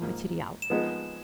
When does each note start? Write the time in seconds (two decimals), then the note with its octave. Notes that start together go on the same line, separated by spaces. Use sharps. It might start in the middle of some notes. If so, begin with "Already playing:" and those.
Already playing: G#2 F3 A#3
0.70 F3 G#3 B3 D#4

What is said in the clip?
материала.